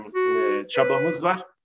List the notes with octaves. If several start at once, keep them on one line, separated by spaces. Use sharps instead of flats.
F#4
B4